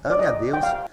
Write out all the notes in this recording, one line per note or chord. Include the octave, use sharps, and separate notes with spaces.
D5
D#5
G5
F5